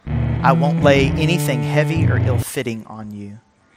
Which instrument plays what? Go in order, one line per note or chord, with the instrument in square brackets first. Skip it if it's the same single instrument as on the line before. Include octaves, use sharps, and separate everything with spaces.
[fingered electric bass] D2 A#2
E3
G2 F3 D4
G#1 E2 D3
D3
F#2 A#2 F3 C4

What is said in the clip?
I won't lay anything heavy or ill fitting on you.